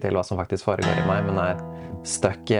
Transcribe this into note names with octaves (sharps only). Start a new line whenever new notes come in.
E2 E3 E4 F4 D#5 G#5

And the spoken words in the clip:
til hva som faktisk foregår i meg, men er stuck i